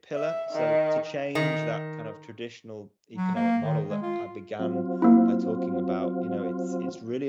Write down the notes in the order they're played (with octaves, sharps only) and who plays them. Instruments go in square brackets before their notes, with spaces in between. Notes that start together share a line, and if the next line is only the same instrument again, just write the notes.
[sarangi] E5
D#3
[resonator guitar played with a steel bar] D#3
[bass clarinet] F#3
A#3
D#3
G#3
F4
[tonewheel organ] F#3 C4 F4
[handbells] A#3 E4